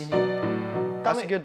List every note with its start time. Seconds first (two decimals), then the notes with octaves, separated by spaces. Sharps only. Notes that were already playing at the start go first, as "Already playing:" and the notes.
0.12 B2 F#3 D5
0.43 A2 F#3
0.73 B2 F#3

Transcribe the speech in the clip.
Mhm. That's a good.